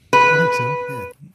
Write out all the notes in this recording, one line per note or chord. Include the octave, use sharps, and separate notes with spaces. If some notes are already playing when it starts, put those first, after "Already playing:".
B4